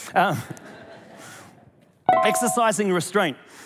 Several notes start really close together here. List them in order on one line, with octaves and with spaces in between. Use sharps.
F#5 E5 C6